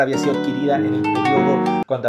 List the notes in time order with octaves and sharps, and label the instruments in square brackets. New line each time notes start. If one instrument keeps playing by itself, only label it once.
[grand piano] D3 F#3 A3 D4 [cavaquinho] A#4
[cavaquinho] C5
B4
[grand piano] G#2 D#3 G#3
[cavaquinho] A4
G4
F#4
[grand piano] D#3 F#3 A#3
[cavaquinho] G4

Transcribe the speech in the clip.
había sido adquirida en el periodo cuando